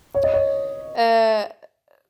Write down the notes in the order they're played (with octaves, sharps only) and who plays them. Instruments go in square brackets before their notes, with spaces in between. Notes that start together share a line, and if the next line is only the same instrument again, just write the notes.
[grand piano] C#5
D#5
C#5